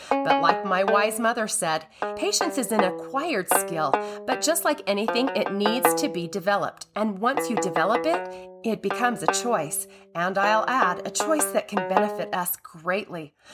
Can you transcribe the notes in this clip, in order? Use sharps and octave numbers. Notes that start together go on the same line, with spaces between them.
C#4
C#4
G#3
A3
G#3
G3
E3
F#3
G3
G#3
G3
F3
F#3
G3
F3
E3
E3
E3
E3
E3
F#3
G3
G3
F3
G3
G#3
G3
F#3
G#3